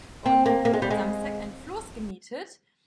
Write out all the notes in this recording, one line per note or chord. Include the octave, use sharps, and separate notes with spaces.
C4
A#3
A#3
G#3
G3
G#3